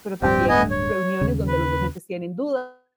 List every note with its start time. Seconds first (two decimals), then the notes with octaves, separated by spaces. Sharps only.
0.22 D1 G2 C4 D4 G4
0.48 B3 D#5 G#5
0.71 C#5
1.21 D#2 C#3
1.47 B4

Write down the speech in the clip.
pero también en reuniones donde los docentes tienen dudas